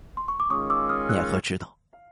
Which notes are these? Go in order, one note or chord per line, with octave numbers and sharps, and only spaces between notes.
C6
C#6
D6
D#3 G#3 C#4 F4 C#6 D#6
D6 E6
D#6 F6
E6 F#6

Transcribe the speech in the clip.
念和知道，